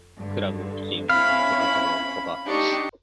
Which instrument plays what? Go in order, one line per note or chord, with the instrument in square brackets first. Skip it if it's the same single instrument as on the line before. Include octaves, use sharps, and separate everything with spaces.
[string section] G2 D3
[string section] C4 C#4 E4 [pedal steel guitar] F5 [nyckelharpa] B5
[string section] D4 G4 [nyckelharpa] D#4 C#6